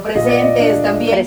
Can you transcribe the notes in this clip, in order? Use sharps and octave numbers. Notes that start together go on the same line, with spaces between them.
A#2 D#5
D5
D#5
D4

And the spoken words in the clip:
presentes también.